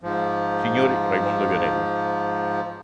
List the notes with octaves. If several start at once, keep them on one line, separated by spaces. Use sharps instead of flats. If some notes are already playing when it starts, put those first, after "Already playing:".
G#2 F3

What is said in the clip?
Signori, Raimondo Vianello.